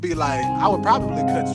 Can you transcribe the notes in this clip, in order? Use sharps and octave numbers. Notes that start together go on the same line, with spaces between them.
C4 G#5
D#3
G#3
C3 D#5
F5
C4
F#5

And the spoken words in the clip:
be like, I would probably cut